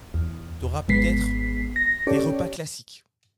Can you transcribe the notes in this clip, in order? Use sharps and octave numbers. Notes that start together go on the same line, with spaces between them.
E2
G#1 G#3 B3 B6 C7
A#6
C#4 G4 A4 C#5 D5